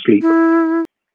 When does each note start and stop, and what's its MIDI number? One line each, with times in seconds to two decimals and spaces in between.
0.22 0.81 64